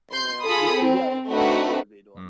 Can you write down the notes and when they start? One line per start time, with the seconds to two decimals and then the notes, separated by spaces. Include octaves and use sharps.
0.11 C6 G6
0.42 F4 G#4 A4 B5 D#6
0.74 C4
1.29 A3 C4 D4 D#4 F#4 B4